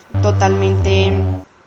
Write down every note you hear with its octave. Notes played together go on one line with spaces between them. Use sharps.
G2
E2
F#2
F#2